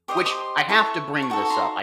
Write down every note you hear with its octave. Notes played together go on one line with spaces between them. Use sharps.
G4 C5 D#5 D6
D#6
C6 D6
E4 A4 C#5
C#6
D#4 F#4 A4
A#5 C6